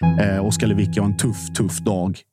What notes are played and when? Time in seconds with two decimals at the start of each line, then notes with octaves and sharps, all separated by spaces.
0.01 F2 E3 G#5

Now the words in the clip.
Eh, Oskar Lewicki har en tuff, tuff dag.